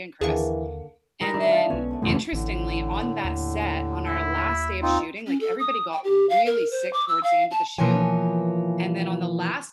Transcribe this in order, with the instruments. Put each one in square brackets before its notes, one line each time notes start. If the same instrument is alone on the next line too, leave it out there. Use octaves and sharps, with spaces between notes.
[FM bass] D#2 [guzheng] D3 A#3 A5 [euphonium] E3 [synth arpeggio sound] G#4 C#6
[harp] G#3 D#4 A#4 [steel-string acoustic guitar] G4 B4
[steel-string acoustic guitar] A3 E4 F4 [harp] D4 A4
[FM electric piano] F5 A5
[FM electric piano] B1 B3 [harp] C#4 [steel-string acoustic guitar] F#4
[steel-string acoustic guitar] F2 D3 A3
[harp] F#1 B1 E2 [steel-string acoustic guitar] G#3 F#5 [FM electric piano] A3
[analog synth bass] A1 [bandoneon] A2 D3
[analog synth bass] D#2
[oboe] E4
[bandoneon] C4 D#4 F4
[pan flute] C#4
A4
D#6
G5
G4
F5
A#4
C5
D6
E6
F5
A5
[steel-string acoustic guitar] B2 E3 F3 A#3 C#5 G#5